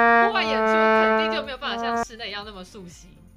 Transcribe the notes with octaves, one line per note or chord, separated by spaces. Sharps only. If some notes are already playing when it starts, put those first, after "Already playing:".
Already playing: A#3
A3
A#3